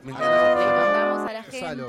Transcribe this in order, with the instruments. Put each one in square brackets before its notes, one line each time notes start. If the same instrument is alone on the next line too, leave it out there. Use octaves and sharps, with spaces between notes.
[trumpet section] B3 F4 D#5
D5
G#3 D4 F#4